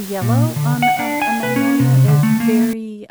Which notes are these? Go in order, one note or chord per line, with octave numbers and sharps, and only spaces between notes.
A#2
D3
F#5
D4
G#5
B4
C#4
C3
D3
A3
A#3